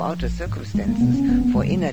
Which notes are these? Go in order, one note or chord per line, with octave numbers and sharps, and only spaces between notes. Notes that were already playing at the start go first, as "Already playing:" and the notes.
Already playing: F3
A#1
G#2
C#2 G#3
A#3
B2 B3
C#4
F#1 B3
B3
F2 C#3 G#3
F#3